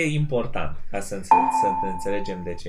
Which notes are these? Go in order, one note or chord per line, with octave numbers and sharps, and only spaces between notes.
A5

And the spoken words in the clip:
e important? Ca să, înțe- să înțelegem de ce